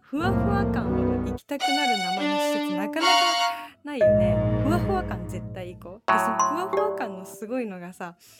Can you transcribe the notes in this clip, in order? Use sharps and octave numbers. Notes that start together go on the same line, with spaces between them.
C2 F2 A2 F3 A#3
B1 F#2 D#3 G3 B3
F#5
D4
F5 A#5 C#6 F6 F#6
A#1 G#2 D#5
A2 F#3
C6
G4 D5